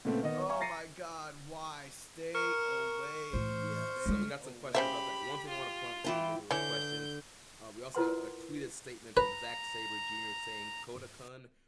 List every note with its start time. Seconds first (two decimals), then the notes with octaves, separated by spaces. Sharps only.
0.05 A#2 C#3 A3 B3 C4
0.23 D#3 B3 D#5
0.49 E5 F5 G#5 C#6
0.60 A#5 A6 A#6 C7 C#7 D#7
2.34 A#4 C#6 F6 C#7
3.33 A2 E3 C5
4.06 G3 G#3
4.75 C#3 G4 C5 E5 B5
5.48 F4
6.04 E3 E4 G5
6.51 D3 E3 E4 C#5 G6
7.95 E4 F4 A#4 B4 F#5 C6
9.17 B4 A#5